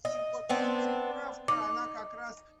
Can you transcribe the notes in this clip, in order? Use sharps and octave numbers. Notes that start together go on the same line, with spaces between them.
D#5
B3 C4 D4
D#4 D6